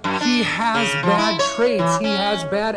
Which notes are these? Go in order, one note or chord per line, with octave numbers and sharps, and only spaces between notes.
F#2
D4
C#3
F3
E4
C#5
E3
C#4